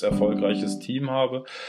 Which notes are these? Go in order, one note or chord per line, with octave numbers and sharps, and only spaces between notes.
E3 G3 B3 D4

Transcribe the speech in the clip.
erfolgreiches Team habe,